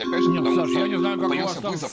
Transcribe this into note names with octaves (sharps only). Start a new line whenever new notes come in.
C4 F4 G4 C#6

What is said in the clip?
опять же, Нет, потому Саш, что я не знаю, как у вас там вызов.